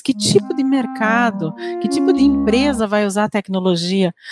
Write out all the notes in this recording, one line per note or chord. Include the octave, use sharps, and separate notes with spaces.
G#3
C4
C4
G3
A#3
F4
C#4
C#2
C4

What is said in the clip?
Que tipo de mercado, que tipo de empresa vai usar a tecnologia?